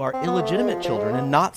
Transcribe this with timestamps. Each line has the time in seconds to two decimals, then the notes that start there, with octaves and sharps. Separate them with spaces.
0.13 C4
0.27 B3
0.40 A3
0.55 G#3
0.69 F3
0.85 F3
0.97 G#3
1.12 B3